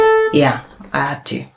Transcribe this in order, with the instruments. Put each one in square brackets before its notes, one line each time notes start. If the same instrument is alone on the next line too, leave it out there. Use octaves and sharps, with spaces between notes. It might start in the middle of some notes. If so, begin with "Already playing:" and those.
Already playing: [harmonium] A4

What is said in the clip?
Yeah, I had to.